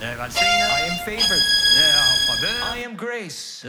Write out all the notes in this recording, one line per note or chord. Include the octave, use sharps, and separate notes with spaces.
F5
G#6